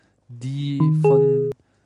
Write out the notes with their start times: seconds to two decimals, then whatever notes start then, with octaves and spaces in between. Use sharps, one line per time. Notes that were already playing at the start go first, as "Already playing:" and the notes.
0.80 D#3
1.04 G#4